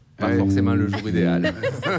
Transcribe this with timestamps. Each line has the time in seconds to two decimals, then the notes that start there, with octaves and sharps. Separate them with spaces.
0.21 G2
1.08 F2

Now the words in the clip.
pas Ouais. forcément le jour idéal.